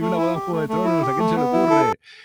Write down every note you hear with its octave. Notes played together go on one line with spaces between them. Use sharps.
A3
E4
G4
A3
A3
E4
G4
A3
B3
E4
A4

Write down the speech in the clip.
una boda en Juego de Tronos! ¿A quién se le ocurre?